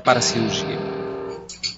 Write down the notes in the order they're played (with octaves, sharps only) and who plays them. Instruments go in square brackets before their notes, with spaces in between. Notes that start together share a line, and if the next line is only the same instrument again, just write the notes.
[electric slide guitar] F4 G4 A#4 B4 E5